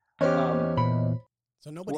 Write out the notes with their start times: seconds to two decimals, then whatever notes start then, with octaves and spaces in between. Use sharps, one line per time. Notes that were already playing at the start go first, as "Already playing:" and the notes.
0.21 E2 C#4 G4 C5 C#5 D#5
0.77 A#2 B5